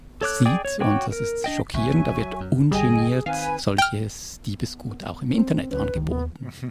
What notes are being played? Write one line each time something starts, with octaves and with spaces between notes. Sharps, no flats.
A4 C#5 D6 F#6
G#4 D5 G5 D6
C#5
F#4 C#5 G5 C#6 D6
A#4
D4 D#5 G5
G1 C2 G2 F#3 E5 G#5 C#6
F#2
G1 A2 G3 G#4 D#5 G5 G#5
D#3 C4 B4 F5 G#5
G5 F6
C4 C#4
D2 C#4 B4
C#2 D#3
D#2 B3